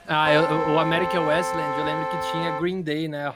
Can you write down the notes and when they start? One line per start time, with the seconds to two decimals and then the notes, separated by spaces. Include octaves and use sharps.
0.25 C4 A4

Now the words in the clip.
Ah, eu- o American Westland, eu lembro que tinha Green Day, né?